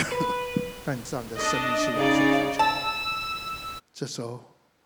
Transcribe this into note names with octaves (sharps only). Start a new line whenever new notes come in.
B4
D4 D#5
C#3 D#4 G#4 D5
A5 E6